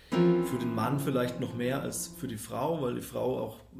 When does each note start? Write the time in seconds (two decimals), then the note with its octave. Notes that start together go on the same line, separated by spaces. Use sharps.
0.12 E3 F3 C4 C#4 F4 A#4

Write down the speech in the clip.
für den Mann vielleicht noch mehr als für die Frau, weil die Frau auch,